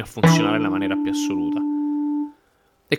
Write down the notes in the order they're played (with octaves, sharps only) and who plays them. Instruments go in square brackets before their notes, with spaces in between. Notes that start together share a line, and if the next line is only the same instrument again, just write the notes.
[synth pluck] E3 [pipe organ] D4 [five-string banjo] E4 B4